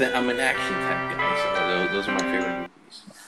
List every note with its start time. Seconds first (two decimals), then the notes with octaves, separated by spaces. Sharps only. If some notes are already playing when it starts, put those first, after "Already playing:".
0.05 B4
0.55 C3 G3 G4
1.19 A4 D5 B5
1.56 G5
2.08 G3 C4 G5